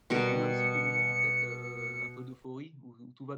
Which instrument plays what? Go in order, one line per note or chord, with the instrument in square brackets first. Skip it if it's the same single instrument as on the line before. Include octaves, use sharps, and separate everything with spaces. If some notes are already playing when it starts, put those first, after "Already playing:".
[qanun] B2 G3 A#4 [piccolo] C#7